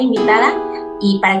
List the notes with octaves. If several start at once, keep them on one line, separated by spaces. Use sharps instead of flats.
B3 E4 G4 G#4